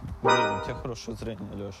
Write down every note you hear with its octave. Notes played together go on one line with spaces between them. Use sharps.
G4 A#4 B4 D#5 D#6